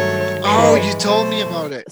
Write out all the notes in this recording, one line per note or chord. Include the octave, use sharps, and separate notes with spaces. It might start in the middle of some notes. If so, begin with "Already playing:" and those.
Already playing: G2 D#3 F#3 A3 C#5
G2 E3 G#3 B4
B2 F#3 A3 C5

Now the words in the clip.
oh, so- you told me about it.